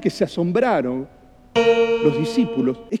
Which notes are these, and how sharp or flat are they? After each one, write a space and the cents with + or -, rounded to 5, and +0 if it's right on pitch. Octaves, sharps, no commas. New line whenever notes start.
A#3 -30 A#4 +0